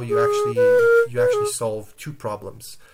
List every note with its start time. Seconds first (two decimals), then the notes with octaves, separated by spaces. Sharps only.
0.09 G#4
0.56 B4
0.79 A#4
1.17 B4
1.33 G#4